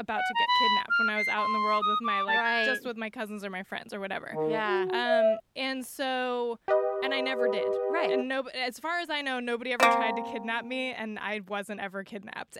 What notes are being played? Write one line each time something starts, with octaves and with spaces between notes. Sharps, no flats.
F#5
A#5
B5
F6
C7
C6
D#6
D6
A5
G#6
D#3
F#4
E5
G4 B4 D#5
A#3 C4